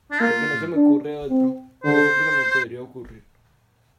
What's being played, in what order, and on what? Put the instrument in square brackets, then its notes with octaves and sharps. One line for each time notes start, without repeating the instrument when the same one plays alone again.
[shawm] D4
[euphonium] A#3 [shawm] F4
[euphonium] D4
C4
[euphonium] D3 [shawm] C5